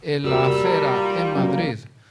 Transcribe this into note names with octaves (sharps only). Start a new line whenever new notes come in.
G3 F#4 A#4 E6
A4 A#5
F4
F#2 A#3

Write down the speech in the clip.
en la acera en Madrid,